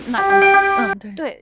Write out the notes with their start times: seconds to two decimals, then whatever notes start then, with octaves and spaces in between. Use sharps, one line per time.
0.18 G4
0.30 G4
0.42 G5
0.54 G4